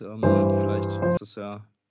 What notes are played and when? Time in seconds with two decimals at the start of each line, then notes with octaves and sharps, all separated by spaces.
0.23 G2 E3 C5
1.02 F3 C5